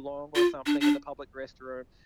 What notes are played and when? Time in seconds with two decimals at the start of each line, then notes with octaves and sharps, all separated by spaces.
0.35 F4
0.66 D4
0.81 D4